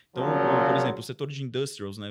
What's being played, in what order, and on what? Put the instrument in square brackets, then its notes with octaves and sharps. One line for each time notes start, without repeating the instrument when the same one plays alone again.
[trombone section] A#2 C#3 F3 F#3 A#3